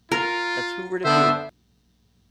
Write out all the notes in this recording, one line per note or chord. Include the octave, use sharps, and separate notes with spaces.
F4 A#4
D3 B3 D4 C5 E5